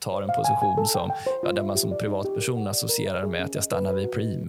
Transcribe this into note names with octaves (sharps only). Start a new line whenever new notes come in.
C5
F5
G#5
G#5
A4
G5
G5
C5
F4
E5
G4
D5
D#4
G4
A#4
F#5
D5
A#4
E5
G#4
C#4
D#5
B4
B4
F#4
D#4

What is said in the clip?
tar en position som, ja, där man som privatperson associerar med att jag stannar vid Preem